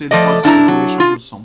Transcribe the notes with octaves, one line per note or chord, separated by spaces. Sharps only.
F3 A3 D5 D#5
G2 D4 E4 A#5
F#3
F4